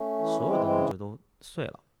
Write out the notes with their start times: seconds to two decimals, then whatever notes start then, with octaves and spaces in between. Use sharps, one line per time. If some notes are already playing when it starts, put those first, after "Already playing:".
Already playing: A3 C#4
0.19 E3
0.41 A3
0.46 E3 G#3 C4
0.65 G#3 C4
0.74 C#3